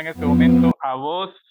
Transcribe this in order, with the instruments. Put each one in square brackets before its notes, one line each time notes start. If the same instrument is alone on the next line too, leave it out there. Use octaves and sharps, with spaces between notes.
[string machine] F2 F3 B3